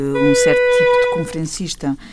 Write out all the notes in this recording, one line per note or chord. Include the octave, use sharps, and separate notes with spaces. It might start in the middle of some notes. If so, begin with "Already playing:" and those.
B4